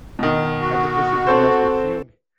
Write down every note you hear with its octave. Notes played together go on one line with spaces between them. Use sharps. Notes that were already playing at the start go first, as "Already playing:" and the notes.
B2 D#3
F#4
C4 A4 C5